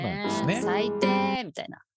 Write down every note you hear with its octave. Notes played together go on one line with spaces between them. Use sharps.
G2 E3 G3
G#3
G3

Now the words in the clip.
あそうなんですね最低、みたいな。